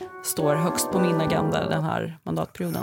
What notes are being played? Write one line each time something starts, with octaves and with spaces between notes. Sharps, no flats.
F#4
D4 F4 G4 C#5
A#3 B3 D#4
F#3 G3 B3 D4 G4 B4
D#3 F#3 G#3 A#3 C#4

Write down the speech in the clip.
står högst på min agenda den här mandatperioden?